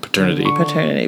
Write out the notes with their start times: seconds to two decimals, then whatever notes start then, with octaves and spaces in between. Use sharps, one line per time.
0.15 D3
0.45 C#6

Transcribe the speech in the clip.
paternity. Paternity